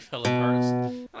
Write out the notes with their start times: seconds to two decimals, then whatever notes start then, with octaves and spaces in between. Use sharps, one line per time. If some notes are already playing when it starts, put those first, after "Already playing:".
0.25 B2